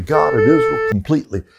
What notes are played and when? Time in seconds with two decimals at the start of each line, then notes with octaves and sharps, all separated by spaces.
0.13 A4
0.38 A4